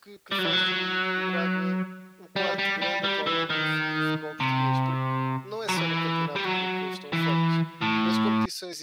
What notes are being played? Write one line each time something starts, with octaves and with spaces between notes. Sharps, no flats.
G3
F#3
E3
F#3
G3
G3
G3
G3
E3
D#3
C3
F#3
E3
G3
F#3
E3
A2